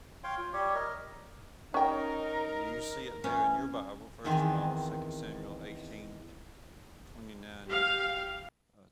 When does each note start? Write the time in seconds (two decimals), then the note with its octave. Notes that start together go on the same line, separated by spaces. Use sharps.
0.24 C#5 F5 G5 C6
0.38 F4
0.53 G3 G4 C#5
0.75 A#4 D#5
1.74 C#4 D#4 A#4 G5
3.24 E3 C#4
4.25 E2 D#3 B3 C4 G#5
7.67 G4 F5